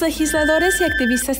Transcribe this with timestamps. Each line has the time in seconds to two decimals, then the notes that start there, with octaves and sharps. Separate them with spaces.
0.23 G6 A6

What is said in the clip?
legisladores y activistas